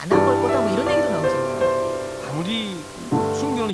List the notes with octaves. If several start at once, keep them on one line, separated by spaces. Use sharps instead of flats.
G2 E3 G3 D5
E5
D5
C5
C5
G2 D3 A3